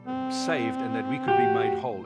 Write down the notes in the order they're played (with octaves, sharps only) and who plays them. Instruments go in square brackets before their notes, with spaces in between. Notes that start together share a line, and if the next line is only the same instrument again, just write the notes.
[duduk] C4
[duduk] F#4 [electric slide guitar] G4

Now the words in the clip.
saved and that we could be made whole.